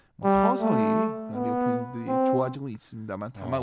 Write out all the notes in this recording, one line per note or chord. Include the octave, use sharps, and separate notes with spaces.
G3
A3
B3
C4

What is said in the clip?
뭐 서서히 그러니까 리오프닝들이 좋아지고 있습니다만 다만 어.